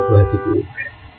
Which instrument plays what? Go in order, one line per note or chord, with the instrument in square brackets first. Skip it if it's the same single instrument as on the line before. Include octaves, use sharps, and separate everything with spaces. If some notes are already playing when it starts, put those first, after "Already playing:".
Already playing: [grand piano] G4 B4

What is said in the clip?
buat itu.